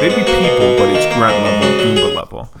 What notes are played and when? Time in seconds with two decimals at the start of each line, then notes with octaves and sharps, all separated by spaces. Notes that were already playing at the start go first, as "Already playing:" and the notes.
Already playing: G#2
0.10 B3
0.27 A#3 F#4
0.43 B2
0.60 B2
0.77 A#3
0.94 D#3
1.11 A#3
1.28 G#2
1.45 G#2
1.61 C#3 F#4
1.79 F#3
1.96 G#4